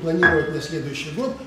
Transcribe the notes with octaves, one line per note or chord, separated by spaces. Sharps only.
G#6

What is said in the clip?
планировать на следующий год,